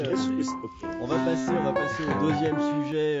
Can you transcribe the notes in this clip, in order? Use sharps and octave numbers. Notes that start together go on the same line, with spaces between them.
C4
C6
E4
C3
C#2
C#5
G2
F#5
D4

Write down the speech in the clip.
Euh, on va passer, on va passer au deuxième sujet.